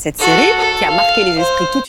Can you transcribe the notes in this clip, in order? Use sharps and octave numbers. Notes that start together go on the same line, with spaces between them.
F#4 A4
A4
F5
C5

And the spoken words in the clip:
cette série qui a marqué les esprits de toute